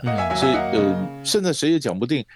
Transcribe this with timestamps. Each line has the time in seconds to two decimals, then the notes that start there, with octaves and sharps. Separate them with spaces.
0.06 A#3 D#5 F#5
0.18 E5 G#5
0.30 F#3 E5 G#5
0.42 E5 G#5
0.54 A#3 D#5 F#5
0.77 C#3 D#5